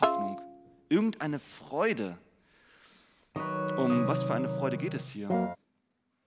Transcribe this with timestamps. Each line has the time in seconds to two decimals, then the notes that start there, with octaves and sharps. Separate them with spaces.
0.02 C#3 F4 E5
3.36 D#3 F#3 B4 C#5 D#5
3.90 C2 E3 A#5 D#6
5.30 F2 F#3 A#3 F5